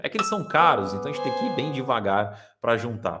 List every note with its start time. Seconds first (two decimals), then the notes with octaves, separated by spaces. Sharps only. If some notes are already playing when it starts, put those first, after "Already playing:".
0.19 E6
0.56 B3 G#4 D5
1.12 C5 G#5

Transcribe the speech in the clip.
É que eles são caros, então a gente tem que ir bem devagar para juntar,